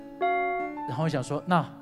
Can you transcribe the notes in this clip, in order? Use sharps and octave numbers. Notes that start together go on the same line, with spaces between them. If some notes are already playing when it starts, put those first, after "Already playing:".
F#4 F5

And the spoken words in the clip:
然后我想说，那